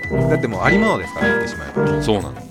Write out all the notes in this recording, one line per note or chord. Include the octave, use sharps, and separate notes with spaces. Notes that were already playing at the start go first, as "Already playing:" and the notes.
Already playing: B6
C3 E3 G3 A#3
A#2 G3 A#3 B6
A#2 G3 A#3 G#6
D3 G3 A#3